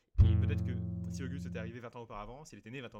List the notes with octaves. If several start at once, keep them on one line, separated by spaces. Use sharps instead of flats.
F2 A2